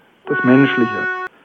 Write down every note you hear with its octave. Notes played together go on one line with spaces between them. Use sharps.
F#4